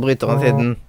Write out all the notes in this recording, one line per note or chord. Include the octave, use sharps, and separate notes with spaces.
C#3